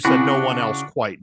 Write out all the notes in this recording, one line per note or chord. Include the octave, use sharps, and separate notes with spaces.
C#3 C4 D4 E4 F#4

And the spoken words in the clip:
said, no one else quite